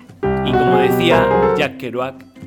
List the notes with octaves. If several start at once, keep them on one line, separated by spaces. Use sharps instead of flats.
C2 G4
B2
F#4
F#3 G#4
G4
B2
C2 A#4 C5
F#3 G#4
A4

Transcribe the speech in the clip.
Y como decía Jack Kerouac,